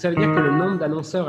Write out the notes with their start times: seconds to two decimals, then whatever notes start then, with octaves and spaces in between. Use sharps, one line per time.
0.17 D#3
0.37 F#4